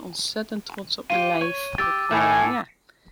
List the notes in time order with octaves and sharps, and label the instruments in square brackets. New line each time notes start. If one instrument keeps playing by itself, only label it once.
[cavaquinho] F4 G4 [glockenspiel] D#7 G7
[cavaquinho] C#5 C#6
[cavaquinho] G4 [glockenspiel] D6 E6 A6
[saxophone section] A2 [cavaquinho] E5 [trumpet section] G#5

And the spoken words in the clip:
ontzettend trots op mijn lijf. Ik, uh, ja,